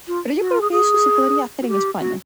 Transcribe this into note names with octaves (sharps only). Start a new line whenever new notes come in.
F4
F#4
F4
G#4
G#4
F#4
G4
F#4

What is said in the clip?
Pero yo creo que eso se podría hacer en España.